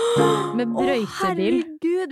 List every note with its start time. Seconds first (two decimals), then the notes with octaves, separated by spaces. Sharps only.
0.16 D3 G#3 C#4 F4 G#4 A4